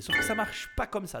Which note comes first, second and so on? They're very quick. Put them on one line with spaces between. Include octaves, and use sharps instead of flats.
F#7 A6 C7 F#6